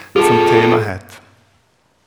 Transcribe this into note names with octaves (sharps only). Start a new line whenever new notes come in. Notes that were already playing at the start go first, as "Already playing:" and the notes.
F4 G#4 A4